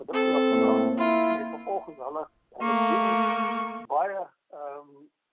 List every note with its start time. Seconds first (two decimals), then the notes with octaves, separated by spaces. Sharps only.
0.14 C4 A4
0.52 A2 A#3
0.98 E4 F4
2.62 A3 A#3 C#6